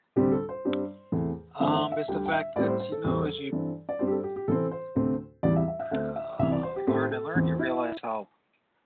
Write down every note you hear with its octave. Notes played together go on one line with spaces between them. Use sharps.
D2 C3 G3 C4 G4
A4
C5
G2 G3 C4
E2 C3 E3 A3
G2 E3 A3 C4 E5
E5
E5
D2 D3 G3 D4 G5
G5
E5
A2 G3 C4 D5
C5
C5
A4
E2 C3 G3 C4
G2 E3 C4
D5
G2 G3 C4 C5
G4
A4
G4
G4
C3 E3 C4 A4
C5
D2 C3 A3 C4
E2 C3 E3 G3 D5
E5
E5
E5
D2 D3 A3 C4 E5
E5
C2 C3 E3 E5
D5
C5
G4
A2 A3 C4 G4
A4
E2 E3 C4
E4